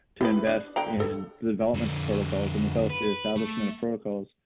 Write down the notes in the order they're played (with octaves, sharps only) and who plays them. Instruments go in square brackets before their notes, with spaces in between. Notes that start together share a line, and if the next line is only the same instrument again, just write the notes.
[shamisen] E4 G4 B4
D4
D3 G5 A#5
A4
[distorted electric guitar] F2 D3
B4
A3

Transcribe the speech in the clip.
to invest in the development of protocols, and without the establishment of protocols,